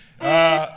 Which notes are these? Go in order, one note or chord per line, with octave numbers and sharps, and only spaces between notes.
E4